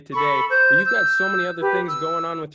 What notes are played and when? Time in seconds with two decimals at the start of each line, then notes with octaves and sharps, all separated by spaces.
0.14 A4 B5 C#6
0.50 C5 G6
0.85 E6 G6
1.60 G4 B4
1.87 E6